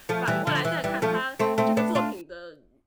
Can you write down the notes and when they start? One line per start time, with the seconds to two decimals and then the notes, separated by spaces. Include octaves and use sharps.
0.09 F3 A3
0.28 E3 G3
0.47 D3 F3
0.65 E3
0.84 E3 G3
1.02 F3 A3
1.39 A3 C4
1.58 A3 C4
1.77 B3 D4
1.95 D4 F4